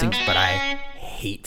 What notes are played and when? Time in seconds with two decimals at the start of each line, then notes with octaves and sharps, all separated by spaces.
0.13 B3
0.20 F#4
0.27 C#4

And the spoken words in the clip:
things but I hate